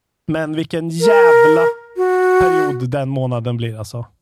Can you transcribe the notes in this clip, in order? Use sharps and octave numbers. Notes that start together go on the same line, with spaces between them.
A#4
F#4